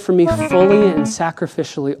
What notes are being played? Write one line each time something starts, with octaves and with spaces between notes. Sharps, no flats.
E4
A2
B2 D#4
C#3 C#4
D#3
E3
F#3
A3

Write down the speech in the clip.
for me fully and sacrificially